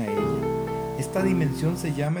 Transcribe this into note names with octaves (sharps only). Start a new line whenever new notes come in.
A4
C2 C3 E3 A3 G#4
A4
A4
C2 C3 F3